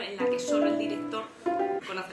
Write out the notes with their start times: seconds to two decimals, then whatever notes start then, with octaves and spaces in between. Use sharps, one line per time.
0.20 B3
0.48 D4
0.62 E4
1.46 F4
1.59 G4